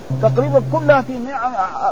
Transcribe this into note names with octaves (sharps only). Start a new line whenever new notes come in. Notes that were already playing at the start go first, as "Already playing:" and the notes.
C3